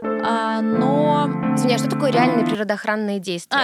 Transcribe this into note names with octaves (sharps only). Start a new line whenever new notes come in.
A3 D4 A4 C5
D3 F3 A3 C4
D3 A3 C4
E3 B3 D4 F4 B4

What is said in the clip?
а, но Извини, а что такое реальные природоохранные действия?